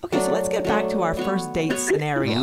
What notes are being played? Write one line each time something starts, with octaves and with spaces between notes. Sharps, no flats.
F#3 A3 D4
F#3 A3 D4
B3 F#4 C#5
B3 F#4 C#5